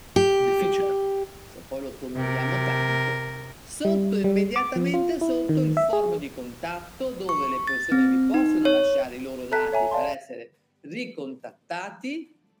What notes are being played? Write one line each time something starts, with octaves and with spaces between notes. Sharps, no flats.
G4
C3 A#4
G3
G3
D6
F3
F4
E4
D#3
E5
G#4
C#6
A6
C4
D#4
C#5
A4 A5 A#5 F#6 B6
C#5 E5 G#5 A#5
D5 F5 A5 C6